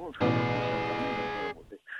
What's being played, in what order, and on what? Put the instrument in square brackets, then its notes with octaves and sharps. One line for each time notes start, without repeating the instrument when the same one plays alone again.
[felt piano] A1 B2 [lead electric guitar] G#4 D5